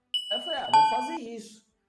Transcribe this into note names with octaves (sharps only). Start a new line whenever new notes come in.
F#7
A5